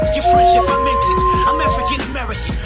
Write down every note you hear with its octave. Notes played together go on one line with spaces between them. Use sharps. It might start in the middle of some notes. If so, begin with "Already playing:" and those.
Already playing: D#5
F#4 F5
C#6
A#4 C#5 C6
F#4
A#4 C#5
D#5
F5
F#5